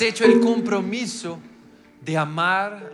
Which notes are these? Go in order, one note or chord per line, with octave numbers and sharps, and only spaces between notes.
A#3 B3 G4 A4 A#4